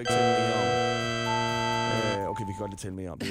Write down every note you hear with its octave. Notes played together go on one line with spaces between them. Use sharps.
A#2 B4 E5 F#5 G6
A5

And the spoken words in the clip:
ikke tale mere om. Uh, okay, vi kan godt lige tale mere om det.